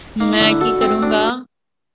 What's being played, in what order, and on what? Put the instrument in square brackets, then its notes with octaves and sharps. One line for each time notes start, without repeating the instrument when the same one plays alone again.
[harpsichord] A#3 [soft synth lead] D#4
[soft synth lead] E4
[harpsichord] D3
[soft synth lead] E4
[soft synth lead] F#4 [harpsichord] A4
[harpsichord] C4
D4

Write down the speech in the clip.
ਮੈਂ ਕੀ ਕਰੂੰਗਾ?